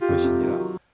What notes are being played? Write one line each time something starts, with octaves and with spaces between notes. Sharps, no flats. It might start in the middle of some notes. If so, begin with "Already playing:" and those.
Already playing: F4 G4
F2
C3
D#3
F#3